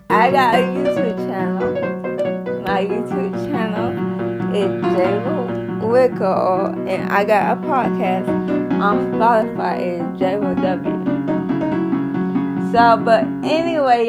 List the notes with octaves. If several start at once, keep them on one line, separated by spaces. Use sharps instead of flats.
F#3 A#4
B2
F#3 C5
B2
D5
F#3 C#5
B2
F#3
B2 B4
C#5
F#3 C5
B2 C5
D5
F#3 C#5
B2 B4
F#3 B4
B2 G#4
F#3 G4
A#2
F#3 F#4
A#2
F#3
A#2
F#3
A#2
F#3 F4
E4
A#2 F4
F#3
A#2
F#3
A#2
F#3
A#2
F#3 E4
B2
F#3
B2
F#3
B2
F#3
B2
F#3 D#4
B2 D4
F#3 C#4
B2 C4
F#3 B3
B2
A#3
F#3
B3
B2
F#3 C4
C#3 C4
F#3 C#4
C#4
C#3 D4
F#3 D#4
C#3 D4
F#3 D#4
C#3 E4
D#4
F#3 E4
C#3
F#3
C#3
F#3
C#3
F#3
C#3
C3 F#4
C3